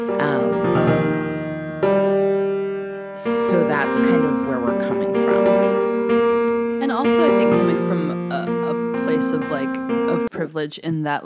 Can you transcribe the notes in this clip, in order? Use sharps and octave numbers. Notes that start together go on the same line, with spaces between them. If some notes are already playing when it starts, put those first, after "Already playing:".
Already playing: A#3
G3
G3
A#3
A#3
F3
D#3
D#3
G3
A#3
G3
A#3
C4
A#3
A#3
A#3
A#3
G3
G3
A#3
G3
G3
A#3
A#3
A#3
G3
F3
A#3
C4
C4
A#3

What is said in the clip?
Um, so that's kind of where we're coming from. And also, I think coming from a, a place of like of privilege in that